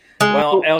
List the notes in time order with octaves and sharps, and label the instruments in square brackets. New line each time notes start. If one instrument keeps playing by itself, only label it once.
[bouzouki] G#3